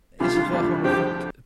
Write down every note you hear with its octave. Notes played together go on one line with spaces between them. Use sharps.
D2 C3 G3 D4 F4
D2 C3 G3 D4
D2 D3 F3 C4 G4